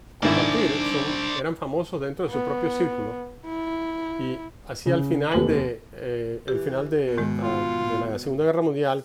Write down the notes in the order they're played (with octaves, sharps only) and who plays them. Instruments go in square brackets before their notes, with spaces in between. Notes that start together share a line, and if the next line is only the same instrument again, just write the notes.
[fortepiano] G#2 D#3 E4 [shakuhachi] D4 [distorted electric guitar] C5 D5
[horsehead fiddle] B3
E4
[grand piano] C#3
F1 D#2 B4 F#7
[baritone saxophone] E3 [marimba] G4
[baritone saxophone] B2
[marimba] G#2 D#3 G#3
[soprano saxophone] F4